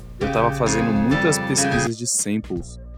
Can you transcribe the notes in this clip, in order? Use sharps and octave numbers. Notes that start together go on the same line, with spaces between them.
C#3 G4 G5
F2 G#4 G#5
G3 A4 A5
C#3 G#5
G5
G#4 G#5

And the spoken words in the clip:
eu estava fazendo muitas pesquisas de samples.